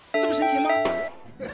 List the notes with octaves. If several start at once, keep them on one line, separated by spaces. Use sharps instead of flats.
D4 A4 E5
G5
E5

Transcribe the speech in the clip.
这么神奇吗？